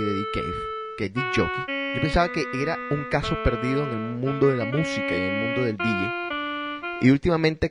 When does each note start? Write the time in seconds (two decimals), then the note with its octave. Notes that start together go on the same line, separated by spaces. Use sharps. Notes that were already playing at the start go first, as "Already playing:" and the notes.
Already playing: A4
1.17 F#4
1.68 C#4
2.20 B3
3.23 A3
4.26 A3
4.43 B3
4.60 C#4
4.72 D4
4.77 C#4
5.80 F4
6.30 D4
6.83 F4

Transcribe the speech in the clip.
de D-Cave que es D-Jockey yo pensaba que era un caso perdido en el mundo de la música y en el mundo del DJ y últimamente